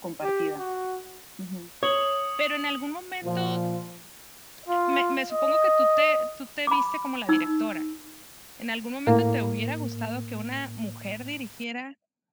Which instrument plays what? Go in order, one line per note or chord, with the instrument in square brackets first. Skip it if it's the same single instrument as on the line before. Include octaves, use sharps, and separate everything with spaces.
[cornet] G4
F#4
[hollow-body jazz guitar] C#5 [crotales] D#6 C#7 F#7
[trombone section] A#2 F3
[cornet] F4
D#5
[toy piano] B5 D6
D#4 E6
[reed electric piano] A2 A#3